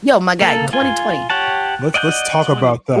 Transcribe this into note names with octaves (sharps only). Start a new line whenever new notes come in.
A#3 A4
F4 G#5
G4 C#5 F#5 A5
D5 D#5 F#5 G#5 G6